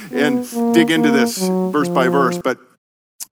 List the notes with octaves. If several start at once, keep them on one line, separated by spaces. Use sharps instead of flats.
B3
A#3
A#3
F#3
F3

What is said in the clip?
and dig into this verse by verse. But